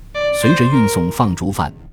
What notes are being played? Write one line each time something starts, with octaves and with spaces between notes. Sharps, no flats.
D5
C5
A#4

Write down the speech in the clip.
随着运送放逐犯、